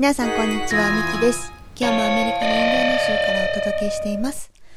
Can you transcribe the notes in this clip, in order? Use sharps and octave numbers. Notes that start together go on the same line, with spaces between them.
D#4 F#4 G#4 A#4 F#5 B6
E2 F4 G#5 D#6 E6 G#6 A#6
C#5 F5 A5
D5 D#5